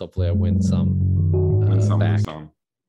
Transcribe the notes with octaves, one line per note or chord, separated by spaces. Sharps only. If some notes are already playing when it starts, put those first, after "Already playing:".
F#2
G#3
F#3
C#3
F#2
F#2
D#3
F#4
G#2
G#2
G#3